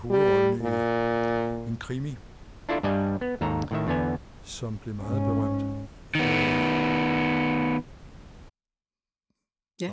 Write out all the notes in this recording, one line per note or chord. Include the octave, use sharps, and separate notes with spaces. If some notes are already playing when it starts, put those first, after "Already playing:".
G3
A#2
D4 E4 F4 A4 D5
G2 G3 D5 D#5 G#5
B3
D#2 G#2 A4 A#5
A2 D#3 E5
E2 D3 B3 G#5
G#2 C#4
D#3 B3